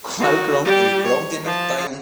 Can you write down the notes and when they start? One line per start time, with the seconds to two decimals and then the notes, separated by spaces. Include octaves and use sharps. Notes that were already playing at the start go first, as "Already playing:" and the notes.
0.19 D#3 F#4
0.65 G3 G4
1.06 C#5
1.44 F3 A5